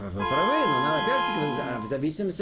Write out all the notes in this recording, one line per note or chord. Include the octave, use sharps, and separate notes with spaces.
F4 A4 G#5 B5 C6